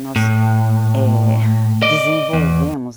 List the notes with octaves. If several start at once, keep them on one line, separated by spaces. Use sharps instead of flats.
A2
D5 D#5
E2